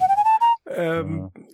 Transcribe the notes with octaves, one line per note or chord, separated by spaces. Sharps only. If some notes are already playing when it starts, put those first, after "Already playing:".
F#5
G5
G#5
A5
A#5